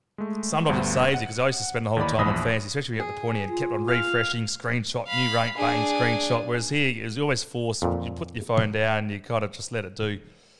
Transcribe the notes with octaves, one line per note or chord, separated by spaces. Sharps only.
G#3 A3
D2 G2 G3 B3 B4 C5
F#5
D#2 E3 D#4 D5 B5
A#1 E2 B5 D#6 A#6
G#4
F4
F5
F5 B5
D4 G#4
F2 A#2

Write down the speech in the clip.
sometimes it saves you because I used to spend the whole time on fancy, especially at the pointy end, kept on refreshing, screenshot, new rank, bang, screenshot. Whereas here, it was always forced. You put your phone down, and you kind of just let it do